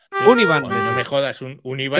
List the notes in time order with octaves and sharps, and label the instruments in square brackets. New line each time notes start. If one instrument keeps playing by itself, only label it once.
[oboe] G4
A#4
G4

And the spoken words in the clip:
Yo- Un me no sé. me jodas, un, un Iván.